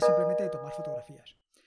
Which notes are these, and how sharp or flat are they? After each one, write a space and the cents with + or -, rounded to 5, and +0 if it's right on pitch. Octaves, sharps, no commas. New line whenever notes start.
A#4 +45 D#5 -35 G#5 -20